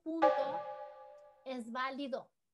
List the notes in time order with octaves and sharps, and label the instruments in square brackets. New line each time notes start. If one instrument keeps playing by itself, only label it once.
[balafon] C5 D5 G5 G#5 D6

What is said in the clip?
punto es válido,